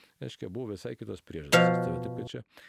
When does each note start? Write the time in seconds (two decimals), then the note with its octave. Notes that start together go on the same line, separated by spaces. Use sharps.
1.52 B2 F3 F5